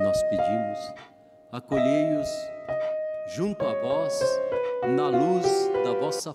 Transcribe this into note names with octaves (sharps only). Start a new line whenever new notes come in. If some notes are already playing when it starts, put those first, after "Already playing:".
Already playing: D#5
F5
D#5
E5
D#5
C#5
C#5
C5
B4
F#4
F4
G4
B4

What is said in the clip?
nós pedimos: acolhei-os junto a vós na luz da vossa